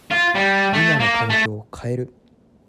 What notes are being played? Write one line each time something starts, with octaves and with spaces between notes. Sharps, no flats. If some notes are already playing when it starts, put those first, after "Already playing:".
F4
G3
A3
A#3
A3